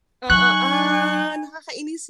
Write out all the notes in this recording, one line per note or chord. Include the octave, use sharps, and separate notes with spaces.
F#3 D#4 G#5 C#6 F#6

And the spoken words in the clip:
Oo. Ah, nakakainis